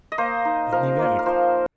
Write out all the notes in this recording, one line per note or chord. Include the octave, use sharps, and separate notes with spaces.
D#5
A#3 C5
D#4
F3 A#4
A#3 F4
A#4
F3 C5